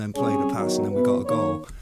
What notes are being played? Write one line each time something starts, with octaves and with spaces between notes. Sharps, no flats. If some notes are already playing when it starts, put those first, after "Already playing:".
C3 G3 C#4 G#4 C#5
E2 D#3 F#3
B2 E3 B4
D#3 A#3 C#5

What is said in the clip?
then played a pass, and then we got a goal.